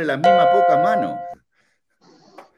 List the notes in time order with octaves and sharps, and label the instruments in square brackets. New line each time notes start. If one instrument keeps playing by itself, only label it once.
[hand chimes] C5 F5